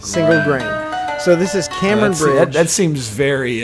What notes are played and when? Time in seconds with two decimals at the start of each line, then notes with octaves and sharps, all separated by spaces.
0.14 E4
0.31 G6
0.60 D#4
0.92 F#5
1.08 D4
1.45 D4
1.71 F#4
1.89 F#5
2.22 C#6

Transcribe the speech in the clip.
single grain. So this is Well, Cameron that's- Bridge. That, that seems very.